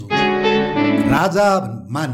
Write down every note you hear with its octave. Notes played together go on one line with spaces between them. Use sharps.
D3 G#3 C#4 F#4 G#4
A4
A2 G#3 C#4 D4 E4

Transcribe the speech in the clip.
हुन्छ। राजामा